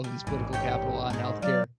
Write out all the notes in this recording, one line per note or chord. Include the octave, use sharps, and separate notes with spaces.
G3
A1 G#2 E3
G4 C#5 G5
G#2 D#3 G#3
F#3 D5 F5